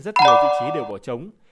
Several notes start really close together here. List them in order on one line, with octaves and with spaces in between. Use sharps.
B5 F#5 A#5 D5 D6